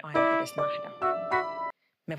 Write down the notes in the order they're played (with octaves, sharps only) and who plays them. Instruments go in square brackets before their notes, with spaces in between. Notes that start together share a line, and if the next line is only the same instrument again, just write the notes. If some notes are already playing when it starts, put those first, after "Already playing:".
[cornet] E4 [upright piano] D5 D6
[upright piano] D5 D6
[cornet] F#4 [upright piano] E5 E6
[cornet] F#4 [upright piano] B5 B6